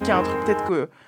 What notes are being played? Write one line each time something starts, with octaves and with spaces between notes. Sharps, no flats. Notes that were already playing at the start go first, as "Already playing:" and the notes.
Already playing: F2 G#3 C4
D#3